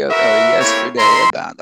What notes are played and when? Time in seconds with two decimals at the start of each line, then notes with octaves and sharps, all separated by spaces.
0.10 F#4 A#4 B4 E5
0.61 A3 A#3 C4 E4 G4 C#5
0.97 G#3 E4 A#5 C6